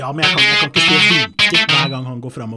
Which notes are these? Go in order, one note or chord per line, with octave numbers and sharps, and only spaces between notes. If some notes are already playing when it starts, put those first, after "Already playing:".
F#3
G#3
E3
F#3
G#3
A3
G#3
A3
D#3